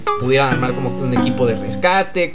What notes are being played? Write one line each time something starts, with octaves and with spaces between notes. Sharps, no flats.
G#4 D6
E2 D3 E3 F#6
F#3 C#4
G2 B3 C4 D#4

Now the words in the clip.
pudieran armar como que un equipo de rescate